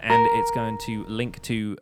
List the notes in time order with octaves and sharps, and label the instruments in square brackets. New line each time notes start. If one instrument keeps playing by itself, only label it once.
[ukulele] A#4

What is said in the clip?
and it's going to link to